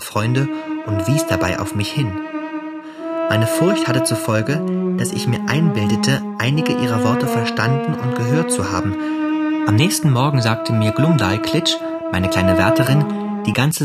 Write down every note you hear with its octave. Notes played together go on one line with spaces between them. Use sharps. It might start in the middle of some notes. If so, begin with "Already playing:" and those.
D#4
E4
D#4
E4
F#3
G#3
B3
A#3
A#3
B3
D#4
E4
E4
G#3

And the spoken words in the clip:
Freunde und wies dabei auf mich hin. Meine Furcht hatte zur Folge, dass ich mir einbildete, einige ihrer Worte verstanden und gehört zu haben. Am nächsten Morgen sagte mir Glumdal Klitsch, meine kleine Wärterin, die ganze